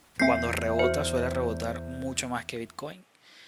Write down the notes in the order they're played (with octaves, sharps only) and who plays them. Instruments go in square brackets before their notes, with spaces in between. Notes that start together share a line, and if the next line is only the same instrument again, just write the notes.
[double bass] E2 [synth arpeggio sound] F#3 A#3 C4 [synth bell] E5 G6 [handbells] C7
[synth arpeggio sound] D#4 F#4 [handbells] C5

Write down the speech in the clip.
cuando rebota suele rebotar mucho más que Bitcoin.